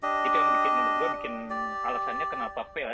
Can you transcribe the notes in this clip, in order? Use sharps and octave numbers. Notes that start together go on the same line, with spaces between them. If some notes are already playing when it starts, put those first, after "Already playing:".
D4 G4 D#5
G4 D5